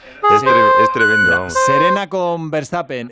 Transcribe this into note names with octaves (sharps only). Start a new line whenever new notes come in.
G#4
C5
F#6
C5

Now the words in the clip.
Es, Sí. tre- es tremendo, Mira. Serena con Verstappen.